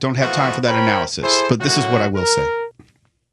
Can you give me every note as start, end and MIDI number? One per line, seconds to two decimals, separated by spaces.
0.22 0.57 52
0.22 0.57 53
0.22 0.57 57
0.22 0.57 59
0.22 0.57 65
0.22 0.57 66
0.68 1.03 70
0.68 1.03 72
0.68 1.03 73
0.68 1.03 79
0.68 1.03 83
1.23 1.49 64
1.23 1.49 68
1.23 1.49 69
1.23 1.49 72
1.61 2.07 42
1.61 2.07 45
1.61 2.07 58
1.61 2.07 66
2.15 2.65 70